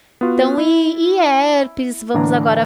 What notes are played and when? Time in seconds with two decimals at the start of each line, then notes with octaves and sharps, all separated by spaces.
0.21 B3 F4 F#4
0.58 E4
2.14 A2 D3 E3 D4 A#5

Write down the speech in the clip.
Então, e, e, herpes, vamos agora